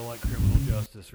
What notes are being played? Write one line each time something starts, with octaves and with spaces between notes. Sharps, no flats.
A1
G#1 F#2
C#3
A2